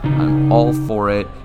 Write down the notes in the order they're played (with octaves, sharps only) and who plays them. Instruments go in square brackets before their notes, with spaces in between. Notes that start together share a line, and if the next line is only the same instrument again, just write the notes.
[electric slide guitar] C#3 D#4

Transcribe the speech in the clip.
I'm all for it.